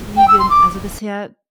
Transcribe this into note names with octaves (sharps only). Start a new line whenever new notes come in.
G5
E6
C6
D6